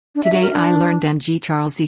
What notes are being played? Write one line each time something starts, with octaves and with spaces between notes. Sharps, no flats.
D4
E5
F#4
A#4
D4